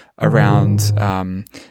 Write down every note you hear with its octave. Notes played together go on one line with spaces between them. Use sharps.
D#3
C#3
A#2
G#2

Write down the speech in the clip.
around, um,